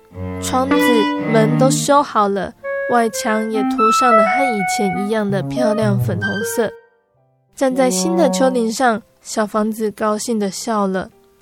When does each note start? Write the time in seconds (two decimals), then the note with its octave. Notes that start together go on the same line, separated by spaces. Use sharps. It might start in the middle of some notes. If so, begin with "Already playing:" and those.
0.13 F#2
0.71 D4 B4
1.18 D#3 F#3
1.53 A#3
2.64 C#5
3.13 C5
3.52 C4
3.78 E6
4.11 E5
4.26 F#5
4.59 F#5
4.94 B3
5.29 C#3
5.56 D#5
5.82 B2
6.01 G#2
6.22 G6
6.41 A#4
7.72 F#3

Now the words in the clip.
窗子、门都修好了。外墙也涂上了和以前一样的漂亮粉红色。站在新的丘陵上，小房子高兴地笑了。